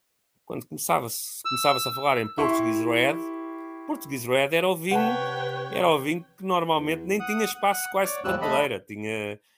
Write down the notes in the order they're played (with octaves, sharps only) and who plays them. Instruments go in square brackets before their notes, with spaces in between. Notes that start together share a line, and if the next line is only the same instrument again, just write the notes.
[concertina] E6
[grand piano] E4 G4 A#4 E5 C6 C#6
[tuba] C3 [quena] B4 [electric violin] C#5 G5 [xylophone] F#5 A5
[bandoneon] E2
F#5 D#6
F#5
C#5 D5
D#2 G#2 F3 G3 E6 F#6
A3 A4 D#5 B5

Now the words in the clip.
quando começava-se começava a falar em Portuguese Red, Portuguese Red era o vinho, era o vinho que normalmente nem tinha espaço quase de prateleira, tinha,